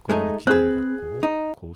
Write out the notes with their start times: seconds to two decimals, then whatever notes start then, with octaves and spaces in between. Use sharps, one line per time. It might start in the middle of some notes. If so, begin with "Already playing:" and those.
0.10 G#3 A3 D#4
0.47 C4 G#4 B4 F#6
1.23 D#4